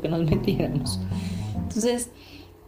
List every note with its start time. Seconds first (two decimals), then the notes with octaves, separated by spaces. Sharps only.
0.32 E1 B2 G#3 B3
0.87 F#2 F#3
1.11 F#2 F3 G3 A3
1.39 G#2
1.55 E2 G2 F3 A#3